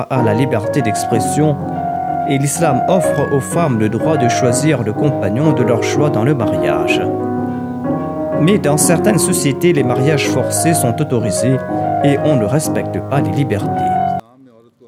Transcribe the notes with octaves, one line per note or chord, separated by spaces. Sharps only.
G#2 D#3 A#4
F2 D#3 C#5
F5
F#5
F#2 C#3 F#5
F2 D#3 F#5
F5
F#5
F2 D#3 F5
F2 D#3 F#5
F5
D#5
F#2 D#3 C#5
F2 C#3 B4
G#2 D#3 C#5
F5
D#5
F2 C#3 B4
G#2 D#3
G#2 D#3 A#4
G#4
F#4
G#2 D#3 F4
F2 D#3 D#4
F4
F#4
G#2 D#3 F#4
C#4
B3
F2 C#3
F2 D#3 C#4
D#4
F#2 C#3 C#4
C#4
F#4
F#2 C#3 F#4
F4
F4
F#2 C#3
G#2 D#3 F#4
G#4
G#4
G#2 D#3 B4
C#5
F5
F2 D#3 F5
F#2 C#3 D#5
C#5
B4
G#2 D#3 F#5
F5
C#5
F2 D#3 D#5
G#2 D#3
G#2 D#3
F#2 C#3 F#5
F#5
F5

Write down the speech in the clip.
à la liberté d'expression et l'islam offre aux femmes le droit de choisir le compagnon de leur choix dans le mariage. Mais dans certaines sociétés, les mariages forcés sont autorisés et on ne respecte pas les libertés.